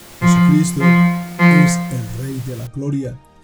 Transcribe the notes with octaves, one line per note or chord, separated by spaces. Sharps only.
F3
F3
F3